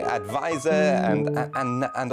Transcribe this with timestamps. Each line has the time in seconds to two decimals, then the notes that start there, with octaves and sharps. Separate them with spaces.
0.02 G#4
0.29 E5
0.52 C#6
0.71 F#3
1.08 D3
1.53 D#6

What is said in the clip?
advisor, and, and, and